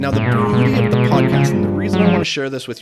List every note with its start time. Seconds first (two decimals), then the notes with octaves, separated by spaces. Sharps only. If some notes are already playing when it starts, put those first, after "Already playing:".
Already playing: G2
0.13 A2
0.26 B2
0.33 A#2 G#3
0.53 B2
0.73 A#2 G#3
0.93 B2
1.12 C3 F3
1.32 C#3
1.52 G2
1.93 F#3 G#3
2.05 F3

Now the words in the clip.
Now, the beauty of the podcast, and the reason I want to share this with